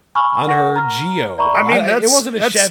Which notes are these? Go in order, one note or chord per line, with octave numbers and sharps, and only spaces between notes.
G#5 B5 C#6 E6 F6
A#4 F#5 C#6 A#6
A#5 F6
D5 E5 A#5 B5 C#6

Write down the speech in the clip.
on her Geo. I mean, that's, it wasn't a that's Chevy.